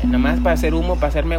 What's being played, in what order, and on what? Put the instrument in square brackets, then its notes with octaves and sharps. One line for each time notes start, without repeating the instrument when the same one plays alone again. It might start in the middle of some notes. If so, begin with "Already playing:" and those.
[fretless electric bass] B3